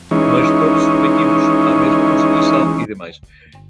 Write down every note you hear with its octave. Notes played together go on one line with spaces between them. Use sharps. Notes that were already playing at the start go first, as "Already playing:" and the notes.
E3 G#3 C#4 D#4